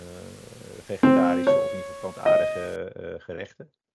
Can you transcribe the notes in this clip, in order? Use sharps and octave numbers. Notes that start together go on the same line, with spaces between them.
C4
C#5
D#5